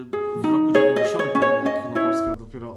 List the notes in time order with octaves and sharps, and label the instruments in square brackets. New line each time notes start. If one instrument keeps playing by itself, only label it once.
[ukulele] G#4
D#4
G#4 C#5
D#5
G#4
C#5
C#4
C#5
C#4 D#5
E4 C#5